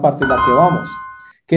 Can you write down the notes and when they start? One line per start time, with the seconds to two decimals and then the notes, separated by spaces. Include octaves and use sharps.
0.22 F#6
0.30 D#6
0.38 C6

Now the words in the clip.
parte es la que vamos. ¿Que